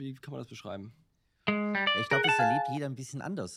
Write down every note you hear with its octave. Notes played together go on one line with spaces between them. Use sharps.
G#3
G3
D5
G#4 A#4 F#6
F#5 A5
F5 G#5